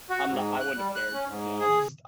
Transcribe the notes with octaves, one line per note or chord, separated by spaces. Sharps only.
F#4
G#2
F#6
G3
F#6
C#4
G#2
G#4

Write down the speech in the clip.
I'm not, I wouldn't have cared, you know, just, mm-hmm.